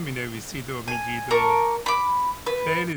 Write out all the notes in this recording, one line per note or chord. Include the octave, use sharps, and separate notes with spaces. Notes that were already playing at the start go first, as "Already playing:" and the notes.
G#5
A#4 A5 C#6 D6
B5 D6
B4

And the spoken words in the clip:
می نویسید و میگید و خیلی